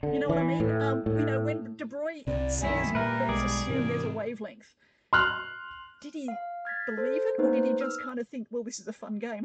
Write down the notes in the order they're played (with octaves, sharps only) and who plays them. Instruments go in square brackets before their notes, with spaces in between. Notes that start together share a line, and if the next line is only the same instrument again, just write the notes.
[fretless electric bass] D3
E3
A2
A2
[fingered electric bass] C2 C3 [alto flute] D5
[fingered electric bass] B1 F#2 G3 [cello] D#3 E4 [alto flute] G#5
[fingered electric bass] A#2 [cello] G3 [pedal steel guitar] A#4 B4 [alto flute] E5
[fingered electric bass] B1 [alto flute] G#3 [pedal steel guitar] G#4 D5
[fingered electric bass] G#2 C3 E3 [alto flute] A#4
[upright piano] C6 F6 F#6
[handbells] F5
F6 G#6 A6 B6
A4 C5
A#3 B3 D#4 B4 C5
E6 F6